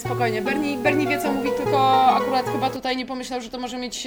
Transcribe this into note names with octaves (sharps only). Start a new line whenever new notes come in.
A#2 F#4 F#5
G#3 B3 G#4 G#5
A#2 F#4 F#5
F5
G#3 B3 A#4 A#5
B4 B5
A#2 G#4 G#5
A#4 A#5
G#3 B3 C#6
B4 B5
A#2 G#4 G#5